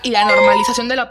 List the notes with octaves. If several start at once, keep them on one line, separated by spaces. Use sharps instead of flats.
G#5
C6
C5
A#5
B5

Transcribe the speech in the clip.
y la normalización de la